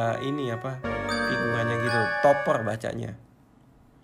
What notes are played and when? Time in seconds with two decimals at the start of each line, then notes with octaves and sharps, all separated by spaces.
0.05 F#4
0.83 G1 A#3 A#4 C#5 D5
1.09 D#6 G6 G#6
1.87 G#5 F#6 G#6 A6